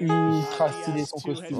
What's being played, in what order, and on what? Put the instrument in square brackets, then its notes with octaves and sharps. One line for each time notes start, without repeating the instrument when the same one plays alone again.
[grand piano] G#4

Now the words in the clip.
ultra Uh, stylé son DS2 has costume.